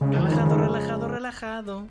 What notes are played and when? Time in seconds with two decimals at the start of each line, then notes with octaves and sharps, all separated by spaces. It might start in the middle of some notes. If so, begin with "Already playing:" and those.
0.01 C#3 G#3
0.16 F2
0.22 D#3
0.32 C#3
0.42 D#3
0.48 G#3